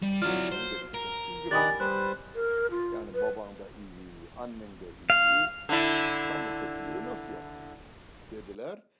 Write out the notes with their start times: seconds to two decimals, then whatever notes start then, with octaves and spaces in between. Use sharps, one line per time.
0.02 G3
0.22 F#3 E4 F4 D5 F6
0.52 C5
0.94 A#4
1.51 D#3 G4 D5 G#5 B5 D#6 F#6 A6
1.80 G3 B4 C5 F#6
2.35 A#4
2.71 F4
3.14 B4
5.10 F5
5.69 D3 E4